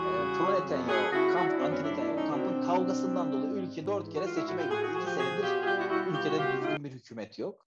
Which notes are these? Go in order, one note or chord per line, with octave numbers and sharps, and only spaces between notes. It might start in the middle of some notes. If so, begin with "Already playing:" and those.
Already playing: E2 G3 F#4 G#4
C#3
F#3
F2
A3 F#4 G#4
C#3 E4 F#4
F#3 E4 F#4
D4 E4
F#2 C4 D4
B3 C#4
A3 D4 E4
D4 E4
D#3
C#4 D#4
B2 C4 D4
B2
G3
G3
G#3
G#2
G#2
E3
F#4
G#3 F4
D4 E4
A2 E4 F#4
F4 G4
A2 F#4 G#4
F#4 G#4
F3 F#4 G#4
F4 G4
B2 F#4 G#4
B2 F4 G4
G#4
G3 F4 G4
E4 F#4
G3 E4 F#4
B2 F4 G4
F#4
B2 F4 G4
G#3 D#4 F4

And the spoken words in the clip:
E, Pro Netanyahu, kamp, anti Netanyahu kampın kavgasından dolayı ülke dört kere seçime gitti. İki senedir ülkede düzgün bir hükümet yok.